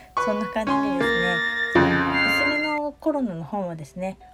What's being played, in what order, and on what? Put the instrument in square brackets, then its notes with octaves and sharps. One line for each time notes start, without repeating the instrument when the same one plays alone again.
[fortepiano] B4 C#6
C#4 G#5 C6
[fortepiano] A#3 [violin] A6 A#6
[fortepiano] F2 C#3 F3
[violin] F6 C7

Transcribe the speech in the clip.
そんな感じでですねあの娘のコロナの本はですね